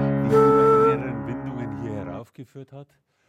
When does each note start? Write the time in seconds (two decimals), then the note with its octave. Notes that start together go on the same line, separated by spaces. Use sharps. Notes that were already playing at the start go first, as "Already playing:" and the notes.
Already playing: C#2 C#3 G#3 C#4
0.31 A4